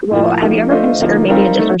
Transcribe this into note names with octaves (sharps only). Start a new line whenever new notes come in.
A2 F3 A#3
F3 A#3 D#4 G4
A3 D4 F4 C5 D#5
D3 F3 A#3 D#4
G3 C4 D#4 A#4 F5
A3 D#4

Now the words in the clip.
well, have you ever considered maybe a different